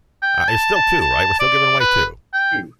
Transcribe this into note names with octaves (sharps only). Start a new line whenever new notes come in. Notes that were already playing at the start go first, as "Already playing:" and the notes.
G5
A5
A5
A5
D5
B4
G5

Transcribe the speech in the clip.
Uh, it's still two, right? We're still giving away two. two.